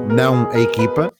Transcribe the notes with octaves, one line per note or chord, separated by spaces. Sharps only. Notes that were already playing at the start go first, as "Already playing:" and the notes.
Already playing: B2 G#3 B3
A#4
G#4
A#4
B4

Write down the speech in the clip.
Não a equipa.